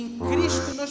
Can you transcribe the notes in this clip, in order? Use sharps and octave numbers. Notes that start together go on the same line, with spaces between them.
F2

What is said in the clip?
em Cristo nós